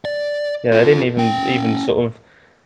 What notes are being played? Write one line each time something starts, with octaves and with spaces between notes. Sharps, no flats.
D5
F4 A4
C#4 G5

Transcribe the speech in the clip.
Yeah, they didn't even even sort of.